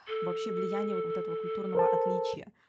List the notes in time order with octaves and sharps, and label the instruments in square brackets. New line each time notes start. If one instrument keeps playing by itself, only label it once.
[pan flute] A4
[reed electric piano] A#4 C5 A5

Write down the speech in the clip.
вообще влияние вот, этого культурного отличия.